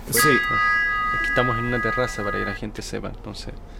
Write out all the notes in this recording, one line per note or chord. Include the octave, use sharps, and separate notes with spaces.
D#6 G#6 B6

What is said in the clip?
fuerte. Sí, Es que estamos en una terraza para que la gente sepa, entonces.